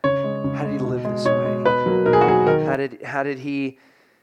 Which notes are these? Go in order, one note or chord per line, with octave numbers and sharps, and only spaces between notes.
C#3 C#5
G#3
C#3
G#3
B2
G#3
B2 C#5
G#3
B2 B4
F#3 A#3
B2 A#4
G#4
F#4
F#3 A#3 G#4
D#3 A#4